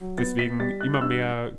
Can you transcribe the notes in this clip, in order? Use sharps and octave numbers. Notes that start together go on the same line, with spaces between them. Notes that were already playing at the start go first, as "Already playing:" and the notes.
Already playing: F#3
B3 A6
B6
G3 A6
F#6
F#6
G2 E6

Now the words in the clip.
deswegen immer mehr